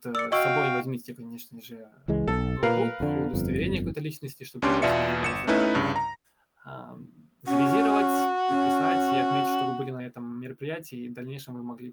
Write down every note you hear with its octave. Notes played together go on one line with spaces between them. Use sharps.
D5 E6 C#7
F#4 D#5 F5 G5 C#6 E6
C#2 E3 G#3
B1 A4
A#2 A#4 B4 F5
F2 D3
G1 F2
C#2 C#4 D4 G4 C6
E2 B2 F4 D5 E5 C#7
G1 C#7 E7
A3 C#4 D#4 E4 B4
C2 G2 C#3
A#5
C#4 F#4
C#4